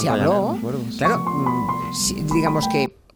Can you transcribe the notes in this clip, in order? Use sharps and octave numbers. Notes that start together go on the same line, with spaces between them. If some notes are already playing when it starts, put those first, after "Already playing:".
Already playing: G3 D6
B3
A3
A3
F3 C#6
C6
B3
B5
C3 C6
G3
A3 B5
B5
A3 G5